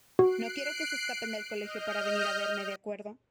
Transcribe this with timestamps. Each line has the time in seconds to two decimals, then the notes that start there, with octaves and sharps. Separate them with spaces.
0.19 F#4 F#6 C7 D7
1.59 D#5 F6 G6